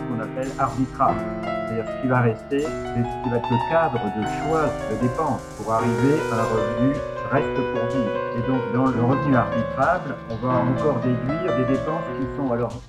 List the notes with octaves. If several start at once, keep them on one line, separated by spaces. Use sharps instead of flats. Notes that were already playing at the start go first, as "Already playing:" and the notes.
Already playing: C3 D#3
A2 F3 E5
F5
E5
D#5
B2 E5
F#5
G#5
A5
A5
A#5
A5
G#5
F#5
C3 D#3 F#5
F5
D5
C#5
C5
B2 A#4
A#4
B4
C5
D5
D5
C#5
C5
B2 B4
B4
C#5
C#5
B4
C5
B4
A#4
A2 E3 B4
C5
D5
C#5
A2 E3 C5
D5
D#5
E5
D5
C#5
C5
B2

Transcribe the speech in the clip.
qu'on appelle arbitrable. C'est-à-dire ce qui va rester, c'est ce qui va être le cadre de choix de dépenses pour arriver à un revenu reste pour vivre. Et donc dans le revenu arbitrable, on va encore déduire des dépenses qui sont alors